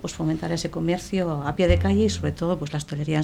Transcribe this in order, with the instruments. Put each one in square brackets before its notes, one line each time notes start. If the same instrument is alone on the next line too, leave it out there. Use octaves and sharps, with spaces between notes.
[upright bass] F2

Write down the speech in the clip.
Pues fomentar ese comercio a pie de calle y sobre todo pues la hostelería en